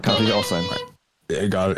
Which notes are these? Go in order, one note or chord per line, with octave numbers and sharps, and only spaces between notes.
G#4
A#4
D#4
C5
B4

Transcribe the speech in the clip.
da- natürlich auch sein. Egal,